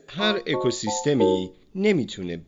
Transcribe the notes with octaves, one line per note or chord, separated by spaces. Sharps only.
F4 C5 F5 A#5 C#6
F#4 C5 D#5 A5 C#6
C5 F#5 A5
D#4 F#4 A#4 C#5 A5